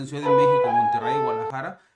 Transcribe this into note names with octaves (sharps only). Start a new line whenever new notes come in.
B4
G#5
A4